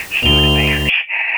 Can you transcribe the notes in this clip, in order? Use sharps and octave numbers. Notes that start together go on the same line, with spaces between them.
D2 F7 G7